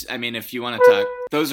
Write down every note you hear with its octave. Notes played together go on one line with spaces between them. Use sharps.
B4